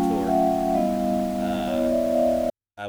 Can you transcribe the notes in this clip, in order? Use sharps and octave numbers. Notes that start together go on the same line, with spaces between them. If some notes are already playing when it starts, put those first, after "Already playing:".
Already playing: F#3 A3 C#4 F4 F5 G5
E5 F#5
G3 B3 E4 D#5 F5
B3 E4 C#5 D#5
D5 E5
D#5 F5